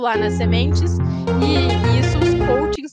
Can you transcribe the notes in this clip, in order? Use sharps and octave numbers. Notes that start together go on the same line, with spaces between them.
F2 G#4
F2
F2
C3
F2 A#4
G#4
F2 F4
G#4
A#2 A#4
F4
C2
F4
C2 G#4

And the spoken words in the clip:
lá nas sementes, e, e isso os coatings